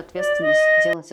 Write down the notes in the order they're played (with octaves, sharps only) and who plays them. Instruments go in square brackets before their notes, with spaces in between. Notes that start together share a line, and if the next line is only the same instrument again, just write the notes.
[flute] D5
D#5